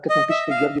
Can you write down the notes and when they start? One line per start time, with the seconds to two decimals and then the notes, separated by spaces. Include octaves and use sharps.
0.10 D#5
0.30 E5
0.50 F5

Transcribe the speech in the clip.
като напишете Георги